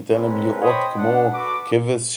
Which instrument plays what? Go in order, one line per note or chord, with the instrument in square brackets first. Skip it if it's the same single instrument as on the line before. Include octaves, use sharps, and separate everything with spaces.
[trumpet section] G#3 C4 C#4 A#4 B4
C5 C#5 D#5 G5 B5 D#6
D4 F#5
F#4 A4 B4 D6